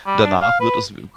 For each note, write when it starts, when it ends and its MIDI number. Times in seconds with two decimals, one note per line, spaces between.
0.07 0.20 55
0.24 0.35 62
0.42 0.60 77
0.61 0.80 71